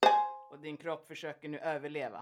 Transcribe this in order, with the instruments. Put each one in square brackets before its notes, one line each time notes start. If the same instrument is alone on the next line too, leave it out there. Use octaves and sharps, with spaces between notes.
[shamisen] C5 G#5